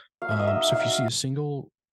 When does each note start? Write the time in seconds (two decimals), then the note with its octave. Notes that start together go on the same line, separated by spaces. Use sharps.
0.22 F#3 F5
0.31 E5
0.39 D#5
0.46 D#4 E5
0.71 F#3 F5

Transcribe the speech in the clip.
Um, so if you see a single